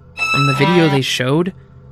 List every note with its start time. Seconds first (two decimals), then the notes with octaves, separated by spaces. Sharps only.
0.19 E6
0.57 G3